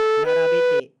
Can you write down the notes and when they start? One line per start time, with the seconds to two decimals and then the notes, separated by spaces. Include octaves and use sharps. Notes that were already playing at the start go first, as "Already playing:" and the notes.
Already playing: A4
0.26 B4